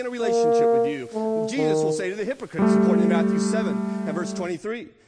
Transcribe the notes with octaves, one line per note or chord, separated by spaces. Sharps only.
A#3
A3
D#3
G3 A3